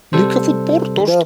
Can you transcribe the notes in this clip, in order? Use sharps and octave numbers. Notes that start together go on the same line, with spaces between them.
C3 G3 A4 C5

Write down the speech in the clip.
Никакъв отпор, точно Да.